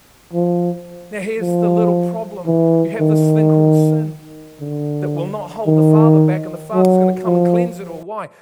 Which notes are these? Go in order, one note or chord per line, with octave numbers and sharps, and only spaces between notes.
F3
F3
E3
D#3
D3
D#3
F#3
F3